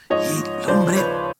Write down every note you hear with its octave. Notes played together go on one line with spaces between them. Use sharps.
G#2 F3 C#5 D#5
D#2 C#3 F3 C5 D5
B4 C#5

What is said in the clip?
Y el hombre